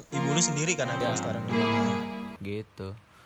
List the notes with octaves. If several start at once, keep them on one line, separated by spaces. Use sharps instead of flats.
F3 A#3 F4 A#4
C#3 F3 C4
G3 A#3 E4 G#4